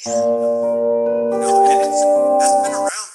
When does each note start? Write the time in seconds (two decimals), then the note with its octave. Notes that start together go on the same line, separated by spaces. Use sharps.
0.06 A#2
0.63 A#4
1.06 B4
1.32 G4
1.66 D4
2.16 C4
2.51 D4
2.66 B5